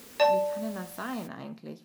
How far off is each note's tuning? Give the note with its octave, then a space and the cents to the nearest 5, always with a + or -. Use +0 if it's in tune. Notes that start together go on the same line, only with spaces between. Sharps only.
D5 +0 A5 +0